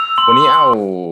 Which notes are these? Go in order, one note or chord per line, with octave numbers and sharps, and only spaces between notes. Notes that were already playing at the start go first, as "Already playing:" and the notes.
Already playing: E6 F7
C6
C6